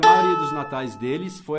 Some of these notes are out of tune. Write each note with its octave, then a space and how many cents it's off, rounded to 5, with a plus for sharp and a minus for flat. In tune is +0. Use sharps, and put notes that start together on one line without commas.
A4 -20